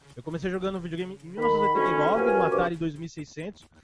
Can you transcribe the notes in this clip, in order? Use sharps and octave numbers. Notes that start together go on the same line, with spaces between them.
D#3 B5
D2 C#4
F#2 B2 F3 G4 F5 G#5
G2 B2 C4 A#4 C#5 D6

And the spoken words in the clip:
Eu comecei jogando videogame em 1989, no Atari 2600,